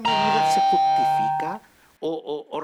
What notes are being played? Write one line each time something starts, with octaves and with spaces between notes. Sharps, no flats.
G5 A#5